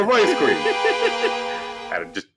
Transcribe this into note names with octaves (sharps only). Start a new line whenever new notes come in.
A#3 G#4 B4 G5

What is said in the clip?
of ice cream. Uh, just